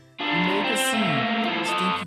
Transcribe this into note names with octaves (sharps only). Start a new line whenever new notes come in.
D4 F4
C4
A3 A#3
E3 F4
A4 D#5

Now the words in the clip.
E meio que assim, você tem que